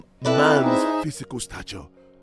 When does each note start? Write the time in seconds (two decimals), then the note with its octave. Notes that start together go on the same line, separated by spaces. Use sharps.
0.25 C4 E4 A4 B4 D5 D#5 F#6
0.62 D#4 G#4 C5 E5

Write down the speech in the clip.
man's physical stature.